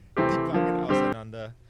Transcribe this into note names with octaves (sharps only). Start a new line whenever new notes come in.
C3 E3 A3 C4 G4
D3 F3 A#3
D3 G3 C4 G4 C5